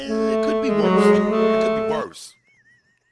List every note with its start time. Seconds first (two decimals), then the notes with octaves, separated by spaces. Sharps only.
0.06 A3
0.67 G#3
0.82 F#3
0.97 G#3
1.27 A3